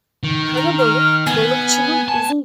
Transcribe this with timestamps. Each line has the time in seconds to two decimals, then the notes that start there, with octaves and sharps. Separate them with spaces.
0.23 D#3
0.57 A#5
0.78 F6
1.26 B3 G#5
2.08 A5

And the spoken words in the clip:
Karabalık balıkçılın uzun